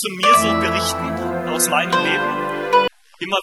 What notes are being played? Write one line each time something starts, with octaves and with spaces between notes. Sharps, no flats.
D5
F2 E3 A3 E4 E5
F3 B3 F4 C5
D3 G3 D4 F4 B4 C5
B4